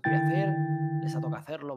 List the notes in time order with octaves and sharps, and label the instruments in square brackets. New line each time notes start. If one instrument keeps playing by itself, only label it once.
[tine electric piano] D3 D#3 E4 G5 A6